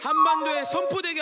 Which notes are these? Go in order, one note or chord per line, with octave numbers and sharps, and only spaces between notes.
D#6
C#6
A#5
C#5
F5
C#5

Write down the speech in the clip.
한반도에 선포되게